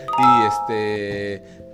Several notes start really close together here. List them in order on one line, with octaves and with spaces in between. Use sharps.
D#6 A#5 G#5 E6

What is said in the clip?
y este